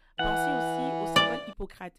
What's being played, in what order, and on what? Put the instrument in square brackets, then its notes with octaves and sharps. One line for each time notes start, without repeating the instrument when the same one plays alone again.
[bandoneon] E3 [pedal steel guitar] F#5
[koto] D5